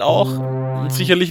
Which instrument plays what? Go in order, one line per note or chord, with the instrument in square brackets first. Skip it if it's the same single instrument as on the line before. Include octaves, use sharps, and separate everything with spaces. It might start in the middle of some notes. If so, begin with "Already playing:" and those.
[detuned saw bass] B2
C3